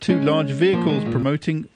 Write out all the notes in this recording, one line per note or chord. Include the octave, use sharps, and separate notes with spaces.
G#3 C#4
F3 A#3
D#3 G#3
A#2